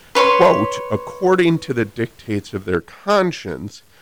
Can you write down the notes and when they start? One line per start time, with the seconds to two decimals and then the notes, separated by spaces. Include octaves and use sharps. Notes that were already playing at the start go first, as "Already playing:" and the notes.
0.15 B4 C#5 B5 C6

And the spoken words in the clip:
quote, according to the dictates of their conscience